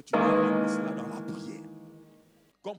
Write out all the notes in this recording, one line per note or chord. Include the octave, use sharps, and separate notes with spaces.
D#3 E3 G#3 A#3